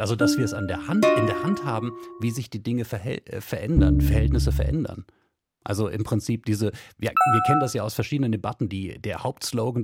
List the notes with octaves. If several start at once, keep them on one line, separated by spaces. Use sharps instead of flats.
D4 F6
F4 F#4 D#5
C#2 F#3 D4
F#5 E6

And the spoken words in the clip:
Also, dass wir es an der Hand, in der Hand haben, wie sich die Dinge äh, verändern, Verhältnisse verändern. Also im Prinzip diese, wir, wir kennen das ja aus verschiedenen Debatten, die, der Hauptslogan